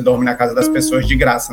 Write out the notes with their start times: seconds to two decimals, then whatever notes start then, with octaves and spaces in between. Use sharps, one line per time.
0.61 D#4
1.03 G#1